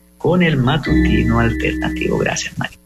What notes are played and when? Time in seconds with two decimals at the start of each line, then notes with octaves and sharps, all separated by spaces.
0.85 C2 C#3 F3 D#4 A6 B6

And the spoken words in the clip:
con el matutino alternativo. Gracias, Mari.